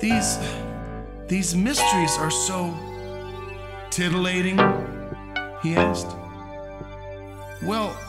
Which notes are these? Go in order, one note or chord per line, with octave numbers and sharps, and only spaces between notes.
A1 F#5 G6 F7
F#4 B4 G#5 A#5
B2 D3 D#3 G3 G4
F#5
F2 F3 G#5 A5